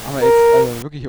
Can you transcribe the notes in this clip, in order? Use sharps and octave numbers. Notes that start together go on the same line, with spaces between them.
A#4